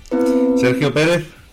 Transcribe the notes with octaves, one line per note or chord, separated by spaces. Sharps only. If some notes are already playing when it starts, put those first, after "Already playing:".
B3 C4 E4 B4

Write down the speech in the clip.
Sergio Pérez,